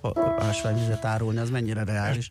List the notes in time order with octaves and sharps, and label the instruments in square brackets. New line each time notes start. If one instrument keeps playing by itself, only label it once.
[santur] E4 B5 C#6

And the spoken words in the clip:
ásványvizet árulni, az mennyire reális?